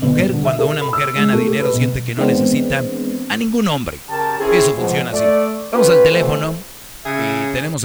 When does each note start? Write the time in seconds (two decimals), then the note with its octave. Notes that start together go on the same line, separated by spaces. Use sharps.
0.02 G1
0.18 G3
0.33 D3
0.45 E5
0.59 A4
0.81 B5
0.93 E6
1.16 G#3
1.33 A3
1.47 G4
1.60 B4
1.73 B1
2.17 D#3 E3 G#3 B3 C4 D4
4.10 C#3 G4 A#4 A5
4.39 C4 C#4 E4 G#4
4.78 G#2 B2 F3
5.13 A3 D5
5.74 C#4 F4 G4 A4 B4
6.09 D2 B2 E3 A3 C5
7.05 C#3 G#4 E5